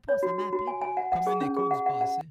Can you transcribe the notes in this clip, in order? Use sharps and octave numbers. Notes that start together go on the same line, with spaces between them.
C#5
F#4
F#4
F#4
G#5
G#5
F#5
F#5
G#4
C#4
G#4
F#5
F#5
F#5